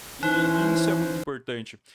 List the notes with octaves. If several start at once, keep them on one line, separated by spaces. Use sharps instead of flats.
E3 C#4 D#4 C5